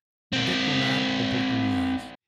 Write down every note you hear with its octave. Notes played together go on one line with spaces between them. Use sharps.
C4 A#4